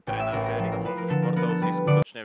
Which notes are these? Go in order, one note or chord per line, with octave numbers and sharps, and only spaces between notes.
A1 G5
E5
A1 A#4
A#4
F3 A4
A#4
F3 B4
A#4
D3 A4
A#4
B3 A#4
A4
G3 B4
D3 D5